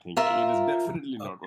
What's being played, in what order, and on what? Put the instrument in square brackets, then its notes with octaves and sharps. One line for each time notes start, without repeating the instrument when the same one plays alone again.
[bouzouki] F4 A#4 E5